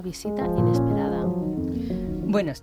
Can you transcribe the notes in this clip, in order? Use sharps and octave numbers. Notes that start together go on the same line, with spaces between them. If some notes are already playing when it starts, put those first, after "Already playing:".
G#3
F3
A#2
C#4
G#3
F3
F#3
D#3
F2
A#3
F#3
D#3
F#3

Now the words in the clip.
visita inesperada. Buenos